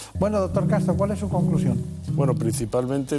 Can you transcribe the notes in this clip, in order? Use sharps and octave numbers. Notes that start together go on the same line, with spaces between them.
F2
C3 D#3 F#3
F2
C3 D#3 F#3
F2
C3 D#3 F#3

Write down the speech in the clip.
Bueno, doctor Castro, ¿cuál es su conclusión? Bueno, principalmente